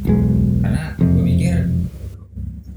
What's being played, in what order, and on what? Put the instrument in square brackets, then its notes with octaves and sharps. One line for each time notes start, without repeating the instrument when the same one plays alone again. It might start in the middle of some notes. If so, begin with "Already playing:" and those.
[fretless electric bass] E1 B1 G#3
E1 F2 C3